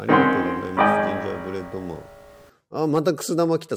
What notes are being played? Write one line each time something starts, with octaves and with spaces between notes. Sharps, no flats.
D#3 C4 C#4 F#5 C6
G#1 G#2 D5 D#5 G5 G#5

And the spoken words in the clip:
ありがとうございます。ジンジャーブレッドマン。あ、またくす玉来た。